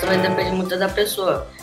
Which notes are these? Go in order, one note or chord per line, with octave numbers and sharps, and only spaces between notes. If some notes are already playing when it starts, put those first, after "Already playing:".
A2 D#3 F#3 A3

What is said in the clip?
também depende muito da pessoa.